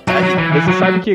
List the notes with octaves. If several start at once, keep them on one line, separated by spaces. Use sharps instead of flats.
F#3
F#3
E3
E3
F#3
F#3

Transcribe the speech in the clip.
Tá aí. você sabe que